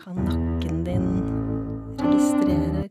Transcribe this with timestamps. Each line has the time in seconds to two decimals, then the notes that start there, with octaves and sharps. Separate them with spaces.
0.16 E2
0.88 A1
1.98 C4 D4
2.46 D#2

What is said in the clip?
Kan nakken din registrere?